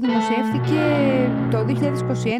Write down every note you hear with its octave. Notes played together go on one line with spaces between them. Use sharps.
B4
A3 A4
B2
F#4
F4
D4
A3 C#4
B2
F#3